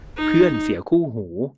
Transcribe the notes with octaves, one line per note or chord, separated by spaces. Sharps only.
D#4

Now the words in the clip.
เพื่อนเสียคู่หู